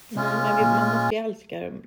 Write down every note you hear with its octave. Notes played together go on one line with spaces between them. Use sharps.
C3 G#3 C#4 F4
A#2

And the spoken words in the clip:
Nej. Men man måste ju älska